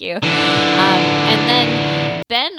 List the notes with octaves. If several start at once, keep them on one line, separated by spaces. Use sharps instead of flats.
D3 E3